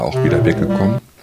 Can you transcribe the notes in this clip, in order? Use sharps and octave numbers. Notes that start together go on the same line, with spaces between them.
C3
A#2
A2
C#2
G3
G3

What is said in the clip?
auch wieder weggekommen.